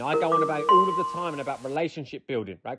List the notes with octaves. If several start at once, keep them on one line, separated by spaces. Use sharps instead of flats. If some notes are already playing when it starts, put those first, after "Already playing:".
E4 A#4
D6
C6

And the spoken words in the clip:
I go on about it all of the time and about relationship building, right?